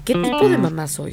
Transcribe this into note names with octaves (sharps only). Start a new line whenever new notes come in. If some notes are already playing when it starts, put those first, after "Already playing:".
F3
B3
D4
C3